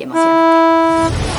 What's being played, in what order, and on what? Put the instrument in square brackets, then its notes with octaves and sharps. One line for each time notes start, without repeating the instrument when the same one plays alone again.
[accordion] E4